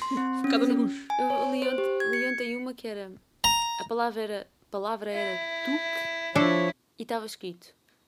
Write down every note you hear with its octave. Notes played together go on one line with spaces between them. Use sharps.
C6
C4
C#4
G#5
C#5
C5
G4
G#6
C#7
A#5
E4
F3 D4 E4 A4 C#5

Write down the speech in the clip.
Ficada no bucho. Eu li ontem, li ontem uma que era, a palavra era, a palavra era tuk e estava escrito